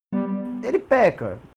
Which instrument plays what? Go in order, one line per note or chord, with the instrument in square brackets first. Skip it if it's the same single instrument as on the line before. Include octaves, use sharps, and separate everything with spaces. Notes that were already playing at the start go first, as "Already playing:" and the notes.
[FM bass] G3 [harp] B3